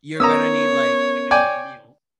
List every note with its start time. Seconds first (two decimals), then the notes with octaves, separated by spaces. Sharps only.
0.20 B3 C#4 A#4 C#5 A#5 D#6 E6
1.31 D5 G5 G#5